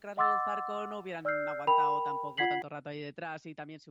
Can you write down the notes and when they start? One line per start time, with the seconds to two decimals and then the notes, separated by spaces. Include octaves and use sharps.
0.17 D#5 F#5 C6 D6 E6 A6
1.25 D5 E6 F6 G6 C7
1.67 A#4 G5 B5 F7
2.37 F4 F#5 G#6 B6 C7 F#7